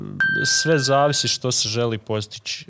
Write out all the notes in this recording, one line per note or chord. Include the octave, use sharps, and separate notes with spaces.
G6